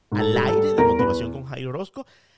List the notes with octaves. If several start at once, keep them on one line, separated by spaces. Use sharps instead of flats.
G#2
A4
G3
A4
G3
E2 A#4
E2 B4